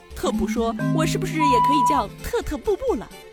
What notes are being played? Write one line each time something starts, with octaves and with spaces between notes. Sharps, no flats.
G#3 A3
D#3 C4
B5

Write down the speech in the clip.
特步说：“我是不是也可以叫特特步步了？”